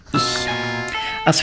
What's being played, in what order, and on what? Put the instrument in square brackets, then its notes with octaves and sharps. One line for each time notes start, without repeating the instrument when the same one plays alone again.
[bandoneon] B2 [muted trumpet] F4 [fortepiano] E6
[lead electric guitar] A#2 G#5
A4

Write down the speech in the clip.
ich. Als